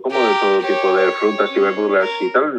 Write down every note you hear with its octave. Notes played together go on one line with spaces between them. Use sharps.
G4 A#4
G4 C#5
C#5
C#4
A#4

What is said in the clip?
como de todo tipo de frutas y verduras y tal,